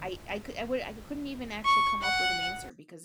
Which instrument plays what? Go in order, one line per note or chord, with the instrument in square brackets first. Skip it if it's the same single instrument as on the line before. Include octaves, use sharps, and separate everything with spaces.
[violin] C#6
F#5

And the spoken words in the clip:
I I could I would I couldn't even actually come up with an answer because